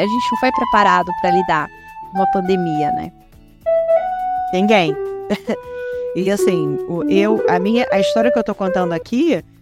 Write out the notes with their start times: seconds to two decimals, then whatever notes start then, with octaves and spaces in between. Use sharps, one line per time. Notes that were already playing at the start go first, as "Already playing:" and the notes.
0.03 B5
0.18 B5
0.33 A5
0.54 C6
0.63 B5
0.79 B5
1.09 A5
1.24 G5
1.39 A5
2.15 G5
2.45 F#5
3.66 E5
3.88 E5
3.96 F#5
4.11 F#5
4.88 G4
5.47 B4
6.39 F#4
7.00 D4
7.15 E4
7.30 G4
7.39 B4
7.45 A4
7.59 B4
7.75 C5
7.90 D5
8.66 C5
8.80 B4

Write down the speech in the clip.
A gente não foi preparado para lidar com uma pandemia, né? Ninguém. e assim, eu, a minha, a história que eu tô contando aqui